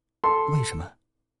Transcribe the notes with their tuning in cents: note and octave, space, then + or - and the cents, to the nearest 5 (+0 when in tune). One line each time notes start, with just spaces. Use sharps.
A4 +0 C6 +0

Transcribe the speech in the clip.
为什么？